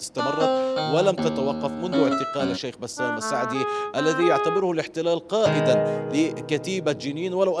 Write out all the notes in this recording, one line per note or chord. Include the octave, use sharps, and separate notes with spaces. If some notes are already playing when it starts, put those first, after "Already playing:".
D4
C4
D#3
D#2
C#3
E5
F#2
D4
A3
G#4
C4
G#4
B2 D#3 G#3